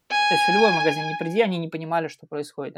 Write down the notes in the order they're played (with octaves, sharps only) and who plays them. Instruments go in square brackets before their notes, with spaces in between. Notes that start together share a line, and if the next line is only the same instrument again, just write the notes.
[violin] G#5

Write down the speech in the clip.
То есть в любой магазин не приди, они не понимали, что происходит.